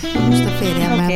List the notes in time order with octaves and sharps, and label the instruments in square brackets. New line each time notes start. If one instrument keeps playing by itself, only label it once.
[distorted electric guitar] E4
[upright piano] B2 [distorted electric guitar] D4
[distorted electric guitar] E4
D4
C4
D4